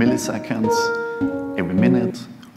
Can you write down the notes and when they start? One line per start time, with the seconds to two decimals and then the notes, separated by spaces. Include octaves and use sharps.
0.06 D#4
0.64 A#4
1.21 C#4
1.78 F#3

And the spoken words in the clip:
milliseconds every minute